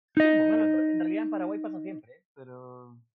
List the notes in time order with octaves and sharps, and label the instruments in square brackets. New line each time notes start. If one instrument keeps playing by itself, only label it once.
[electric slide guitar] D#4 D#5